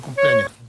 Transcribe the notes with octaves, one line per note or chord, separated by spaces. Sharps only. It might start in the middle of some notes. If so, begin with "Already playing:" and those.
C#5
C#5